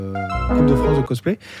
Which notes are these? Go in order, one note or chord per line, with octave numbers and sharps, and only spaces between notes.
F5
B1 C6 E6
G#3 B3 D#4
A#1 D#4 B4
G#4 A#4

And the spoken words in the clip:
Coupe de France de cosplay.